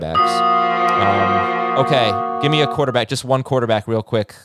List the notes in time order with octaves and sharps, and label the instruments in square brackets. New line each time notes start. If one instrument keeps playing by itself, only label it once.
[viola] F3 [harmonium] A#3 F#4 [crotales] D#6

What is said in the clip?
backs. Um, okay, give me a quarterback, just one quarterback, real quick.